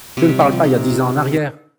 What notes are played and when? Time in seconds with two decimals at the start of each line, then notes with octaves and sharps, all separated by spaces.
0.17 C3
0.29 G3
0.40 G3
0.52 F3
0.64 D#4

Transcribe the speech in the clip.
je ne parle pas il y a dix ans en arrière